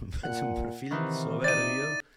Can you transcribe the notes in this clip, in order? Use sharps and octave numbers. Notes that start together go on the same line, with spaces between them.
A#2 F#5
C3 D#3 E3 D#4
D#4 D5 A6 D#7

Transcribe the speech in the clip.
es un perfil soberbio,